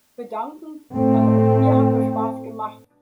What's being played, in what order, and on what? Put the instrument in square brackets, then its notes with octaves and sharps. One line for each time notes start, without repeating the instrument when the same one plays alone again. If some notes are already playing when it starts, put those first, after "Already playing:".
[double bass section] A2 A3 C4